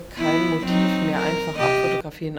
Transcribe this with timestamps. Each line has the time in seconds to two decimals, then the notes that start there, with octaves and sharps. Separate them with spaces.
0.17 B3 E4
0.64 F#3 C4 D#4
1.17 A#4
1.58 C3 G4 D#5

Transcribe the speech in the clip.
kein Motiv mehr einfach abfotografieren